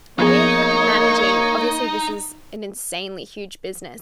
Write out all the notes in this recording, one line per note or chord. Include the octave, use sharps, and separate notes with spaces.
F3 A#3 B3 D#4 G#4 C#5